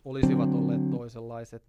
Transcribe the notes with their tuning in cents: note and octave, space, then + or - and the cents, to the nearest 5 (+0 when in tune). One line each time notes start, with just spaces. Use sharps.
D3 +0 F#3 +0 C4 +0